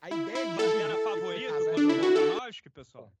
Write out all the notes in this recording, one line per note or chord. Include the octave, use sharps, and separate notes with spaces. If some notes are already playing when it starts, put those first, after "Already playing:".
E4
E4
A4
D4
E4
F#4
A4